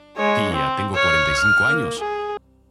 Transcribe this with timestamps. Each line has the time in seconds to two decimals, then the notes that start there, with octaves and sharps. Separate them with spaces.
0.16 G#3 C#5
0.53 C4
0.94 C#5 F6
1.36 F6
1.67 A#3
1.99 G#4